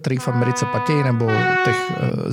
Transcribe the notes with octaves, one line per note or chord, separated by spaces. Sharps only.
B3
F#4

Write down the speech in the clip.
které v Americe platí, nebo těch uh,